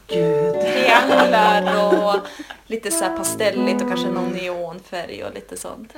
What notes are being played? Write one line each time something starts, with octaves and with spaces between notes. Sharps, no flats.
D4 A4
D4 F#4
F#3 D4 C5
E4
A1
G#3 B3
F3